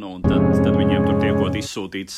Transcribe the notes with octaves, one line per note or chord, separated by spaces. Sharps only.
F2 G#2 C3 G#3 C#4